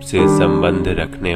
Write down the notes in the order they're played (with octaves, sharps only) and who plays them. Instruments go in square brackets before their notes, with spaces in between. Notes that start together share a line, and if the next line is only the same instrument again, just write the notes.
[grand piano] D#3 G3 D4 G4